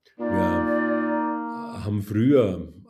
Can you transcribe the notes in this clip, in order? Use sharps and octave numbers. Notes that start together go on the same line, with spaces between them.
A#2 A#3 D#4 D5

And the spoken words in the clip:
wir haben früher,